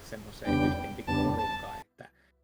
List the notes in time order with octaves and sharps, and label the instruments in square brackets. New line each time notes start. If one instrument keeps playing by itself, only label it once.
[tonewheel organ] E2 C#3 G3 B3 D4 [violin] G5
[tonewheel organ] E2 C#3 G3 B3 D4 [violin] A5
[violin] A5